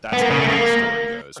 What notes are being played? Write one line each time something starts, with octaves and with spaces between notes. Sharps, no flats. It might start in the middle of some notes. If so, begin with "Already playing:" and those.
B3
A#3
C#3
A3
A#3